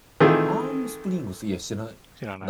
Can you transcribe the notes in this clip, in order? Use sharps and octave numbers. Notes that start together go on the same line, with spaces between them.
D#3 E3 A3 C4 F4 G#4